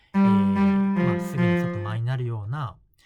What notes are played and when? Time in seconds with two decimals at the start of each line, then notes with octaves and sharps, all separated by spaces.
0.14 G3
0.56 G3
0.96 F3
1.38 F3